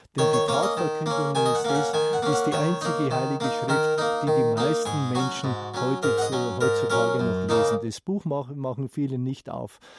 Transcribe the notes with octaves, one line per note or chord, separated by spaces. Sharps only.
D#3 C#5
C#5
A#3 C#4 C#5
D#5
D#3
A#3 C#4
D#3 G#5
D#5
F#5
A#3 C#4
F#5
D#3 G#5
F#5
A#3 C#4
F#5
D#3 C#5
A#3 D#4
D#3
A#3 D#4
D#3 A#4
A#3 D#4
D#3
A#3 D#4
G#2 G#4
F#3 C#4 F#4
G#2
F#3 C#4
G#2 A#4
F#5
D#5
F#3 C#4
G#2 A#4
F#3 C#4 A#4
F#2
C#3 A#3 D#4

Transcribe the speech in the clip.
denn die Tatverkündung ist das, ist die einzige heilige Heilige Schrift, die die meisten Menschen heute zu, heutzutage noch lesen. Das Buch machen, machen viele nicht auf.